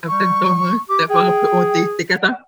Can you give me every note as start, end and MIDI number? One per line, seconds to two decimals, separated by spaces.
0.08 0.59 55
0.08 0.79 85
0.89 1.01 67
0.89 1.04 86
1.09 1.98 68
1.09 1.84 79